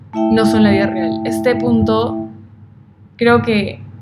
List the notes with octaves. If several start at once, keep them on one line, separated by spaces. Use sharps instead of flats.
A3 E4 E5 G5